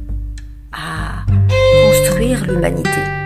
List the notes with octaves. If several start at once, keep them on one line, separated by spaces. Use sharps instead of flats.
C5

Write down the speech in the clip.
à construire l'humanité.